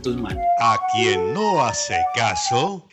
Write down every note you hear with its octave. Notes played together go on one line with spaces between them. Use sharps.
F5
C#6
F#5
F#4
A4
A#5
D5
F#5
D6
G#5
G5